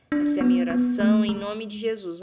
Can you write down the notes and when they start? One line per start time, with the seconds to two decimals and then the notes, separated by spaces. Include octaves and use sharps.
0.12 D4
0.41 B3
0.70 B3
1.00 A3
1.29 G#3